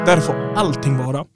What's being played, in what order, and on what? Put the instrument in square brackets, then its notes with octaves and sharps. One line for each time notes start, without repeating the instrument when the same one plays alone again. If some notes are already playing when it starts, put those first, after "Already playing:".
Already playing: [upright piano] E3 G#3 E4 B4
[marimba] B2
C#3
F#3